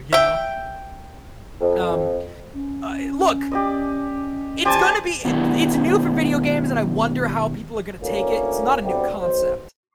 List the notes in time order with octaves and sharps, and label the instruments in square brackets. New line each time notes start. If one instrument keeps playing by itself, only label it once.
[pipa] E5 G5
[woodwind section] F2
[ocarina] C#4
[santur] G4 D5 D#5
[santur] G4 C5 D5 [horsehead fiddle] G#5 A5
[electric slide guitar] B2 D#3 B3 D4 E4 G4
[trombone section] D2 A2 A#3 C#4
D2 C3 G3 B3
B1 C5